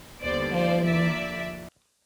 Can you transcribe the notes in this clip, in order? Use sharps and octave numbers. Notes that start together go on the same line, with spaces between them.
D#2 D3 G3 B3 C5 D5
C5 D5
D#2 D3 F3 A#3 D5 E5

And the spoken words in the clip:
En